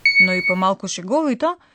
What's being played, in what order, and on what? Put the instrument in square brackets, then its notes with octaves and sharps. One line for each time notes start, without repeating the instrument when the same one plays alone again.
[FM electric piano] C#7